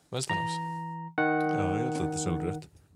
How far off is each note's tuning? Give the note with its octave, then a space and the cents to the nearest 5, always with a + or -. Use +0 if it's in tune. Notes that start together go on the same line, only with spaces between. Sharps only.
E3 +0 A#5 +0
D#3 +0 F#5 +0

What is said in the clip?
Vestanás Já, ég held að þetta er sjálfur rétt.